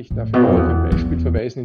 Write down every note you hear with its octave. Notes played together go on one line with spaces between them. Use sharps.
A2
B2
F2
E2
E2